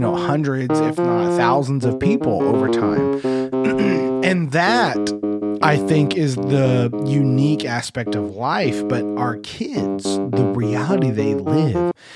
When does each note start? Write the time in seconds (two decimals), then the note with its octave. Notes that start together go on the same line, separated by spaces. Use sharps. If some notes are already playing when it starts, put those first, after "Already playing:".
Already playing: F3
0.69 D#3
0.97 F3
1.82 C3
2.02 C#3
2.20 D#3
2.39 C#3
2.53 C3
2.68 A#2
2.82 G#2
2.96 C#3
3.24 C3
3.53 C3
4.66 A#2
4.94 G#2
5.23 G#2
5.41 G#2
5.61 G2
6.36 G2
6.64 G2
6.93 G#2
8.06 G#2
8.63 G#2
9.76 G2
10.05 G2
10.32 G2
10.62 G#2
10.90 C3
11.18 C#3
11.46 D#3
11.75 F3